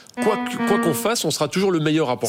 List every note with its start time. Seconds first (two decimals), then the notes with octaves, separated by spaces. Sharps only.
0.17 B3
0.59 A#3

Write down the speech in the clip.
quoi qu'on fasse, on sera toujours le meilleur rapport.